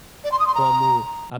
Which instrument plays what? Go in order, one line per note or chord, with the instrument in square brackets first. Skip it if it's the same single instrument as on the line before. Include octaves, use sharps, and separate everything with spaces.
[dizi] D5
C6
D#6
C6
A#5